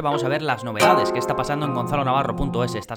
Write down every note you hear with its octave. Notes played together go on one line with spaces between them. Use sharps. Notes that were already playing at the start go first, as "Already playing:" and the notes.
E4 F4 A#4
C5
F3 G#3 C4 F#4 D#5 G5
B2 F3 D#6